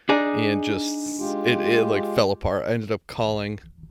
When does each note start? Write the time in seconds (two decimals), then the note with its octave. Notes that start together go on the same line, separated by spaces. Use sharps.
0.09 D4 D#4 G#4
1.19 G#3 F4 G4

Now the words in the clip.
and just it it like fell apart. I ended up calling